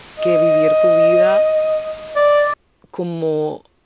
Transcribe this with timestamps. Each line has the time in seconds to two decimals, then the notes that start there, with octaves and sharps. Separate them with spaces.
0.20 D#5
2.16 D5